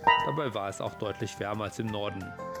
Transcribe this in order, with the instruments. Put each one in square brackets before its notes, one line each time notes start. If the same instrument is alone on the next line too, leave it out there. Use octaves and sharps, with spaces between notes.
[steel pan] A#5 B5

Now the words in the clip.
Dabei war es auch deutlich wärmer als im Norden.